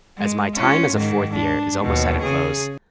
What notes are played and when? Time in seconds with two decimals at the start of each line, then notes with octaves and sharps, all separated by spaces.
0.17 G#3
0.55 C#4 F4
0.93 G#2 D#3
1.34 D4
1.81 D#2 B2
2.22 C#3 G#4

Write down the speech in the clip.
As my time as a fourth year is almost at a close,